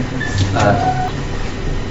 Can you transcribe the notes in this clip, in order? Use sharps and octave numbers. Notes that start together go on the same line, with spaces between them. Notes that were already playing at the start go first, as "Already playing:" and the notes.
A6
G2
F5
F#5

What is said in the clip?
呃。